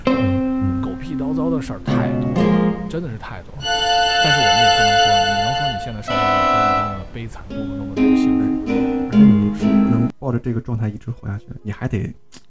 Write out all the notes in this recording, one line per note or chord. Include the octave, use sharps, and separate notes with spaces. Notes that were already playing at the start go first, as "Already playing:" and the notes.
C4 C5
C#2 B2
F3 G#3 A#3
A4 F5 F#6
B3 C4 D4 E5 F#5
C#4
B3 C4 D#4 G#4
B3 C4 D4 A#4 B4
D#3 G#3 F5
D#3 G#3 A3 C4 E4